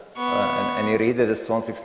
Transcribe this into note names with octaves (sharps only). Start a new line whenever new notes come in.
B3 C#6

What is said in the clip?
äh, eine Rede des 20.